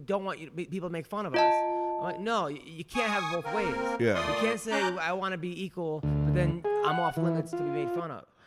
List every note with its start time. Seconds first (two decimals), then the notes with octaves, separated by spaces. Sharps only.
1.34 F4 D#5 A5
2.94 G#5 C#6 D#6
3.44 A#3 C4 A#4
4.15 A#2 A3 D5 C6 D#6
4.71 C#4 A#5 D6 F#6 G6
6.03 D2
6.65 G#4
6.87 F#5
7.17 E3
7.53 F4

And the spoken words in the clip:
don't want you people to make fun of us. I'm like, no, you, you can't have it both ways. Yeah. You can't say I want to be equal, but then I'm off limits to be made fun of.